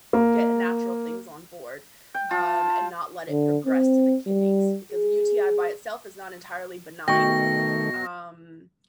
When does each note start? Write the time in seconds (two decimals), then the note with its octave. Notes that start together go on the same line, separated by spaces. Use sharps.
0.13 A#3
2.14 G5
2.31 F4 A5
3.30 D3
3.67 C4
4.27 G3
4.92 G#4
7.08 B2 D#3 A3 G5 C#6 A#6